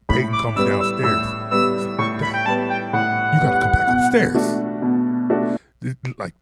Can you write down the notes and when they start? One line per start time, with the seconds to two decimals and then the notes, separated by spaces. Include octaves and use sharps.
0.09 A2 B5
0.33 D6
0.56 G3 B3 E6
0.80 E6
1.03 A2 E6
1.51 G3 B3 E6
1.98 A2 C#6
2.22 B5
2.34 G5
2.45 G3 A5
2.49 B3
2.70 G5
2.93 A2 F#5
3.41 G3 B3
3.87 B2
4.35 A3 D4 F#4
4.82 B2
5.30 A3 D4 F#4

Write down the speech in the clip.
Peyton comes downstairs. It's like, Dad, you got to come back upstairs. Like